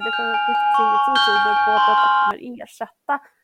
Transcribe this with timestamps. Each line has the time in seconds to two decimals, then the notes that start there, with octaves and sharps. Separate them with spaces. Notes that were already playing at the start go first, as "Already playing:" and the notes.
Already playing: G#5 F6 F7
0.13 G6
0.34 G#5
0.55 G#5
0.74 C#6
0.95 C#6
1.15 F6 G6 G7
1.36 G#5
1.56 G#5
1.77 C6
1.98 F6